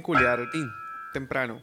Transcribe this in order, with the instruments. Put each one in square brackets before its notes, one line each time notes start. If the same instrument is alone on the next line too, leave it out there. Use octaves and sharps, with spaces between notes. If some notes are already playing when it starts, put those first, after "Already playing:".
[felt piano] E6 F6 G6 G#6 D7 D#7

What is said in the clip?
culiar temprano.